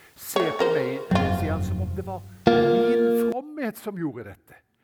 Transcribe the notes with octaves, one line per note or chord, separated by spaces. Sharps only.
A3 C#5
C#3 A#4 C5
F1 G2 F#3 C4 F4
A#3 F4